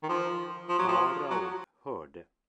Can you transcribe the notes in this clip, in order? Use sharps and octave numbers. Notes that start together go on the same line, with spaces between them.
D#3
F3
F3
F#3
F3
F#3
F#3